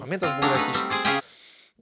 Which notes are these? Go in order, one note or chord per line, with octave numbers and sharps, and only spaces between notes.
C4 F4
F#3 G#3 A3 D4 F5
A3 D#4 B4
G3 C4
G#4 C5 D5
C#3 F4 G4 G#4 E5 G5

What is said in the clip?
Pamiętasz w ogóle jakieś no,